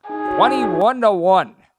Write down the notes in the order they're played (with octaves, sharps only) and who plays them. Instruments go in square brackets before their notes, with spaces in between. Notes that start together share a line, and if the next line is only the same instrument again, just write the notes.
[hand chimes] D#4 [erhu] G#4
[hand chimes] F#4 C#5
D#4
F#4 C#5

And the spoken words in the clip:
21 to 1.